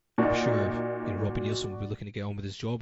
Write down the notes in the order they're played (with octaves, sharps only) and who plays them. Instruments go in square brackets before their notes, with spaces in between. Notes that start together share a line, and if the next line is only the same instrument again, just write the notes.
[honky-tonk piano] A#2 D#4 [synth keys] F#4 D5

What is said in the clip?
I'm sure you know Robbie Neilson will be looking to get on with his job.